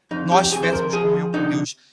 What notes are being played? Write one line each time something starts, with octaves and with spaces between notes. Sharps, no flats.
F2 D#4
G4
F2 G#4
C5
A#4
F3 G#4
D3 D#4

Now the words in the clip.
nós tivéssemos comunhão com Deus.